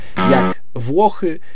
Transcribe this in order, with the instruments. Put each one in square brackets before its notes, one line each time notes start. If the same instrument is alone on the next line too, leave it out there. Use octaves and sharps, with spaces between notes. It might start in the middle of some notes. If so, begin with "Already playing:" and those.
[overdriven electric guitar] F#2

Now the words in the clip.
jak Włochy,